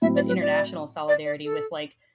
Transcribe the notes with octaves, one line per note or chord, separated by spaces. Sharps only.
A2 F#3 C4 E4 E5
D5
B4
D5
D5
D5
A4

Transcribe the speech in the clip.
but international solidarity with like